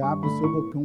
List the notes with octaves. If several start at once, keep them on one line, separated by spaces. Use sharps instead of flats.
G2 C#6
D3 A3 B5
A2 C#6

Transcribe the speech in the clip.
abre o seu bocão